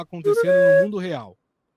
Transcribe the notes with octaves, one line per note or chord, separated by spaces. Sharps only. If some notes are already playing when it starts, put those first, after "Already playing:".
G#4
A#4
C#5